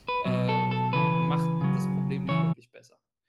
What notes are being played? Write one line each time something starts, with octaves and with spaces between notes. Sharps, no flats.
B4
B2 F#3
A4
A4
C#3 E3 B4
C#3 F#3
C#3 E3 C#5